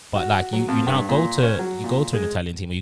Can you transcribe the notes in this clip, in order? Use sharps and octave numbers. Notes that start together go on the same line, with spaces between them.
F#4
F#3
F2
G2
A#2
C#4
F#3
A#2
G#3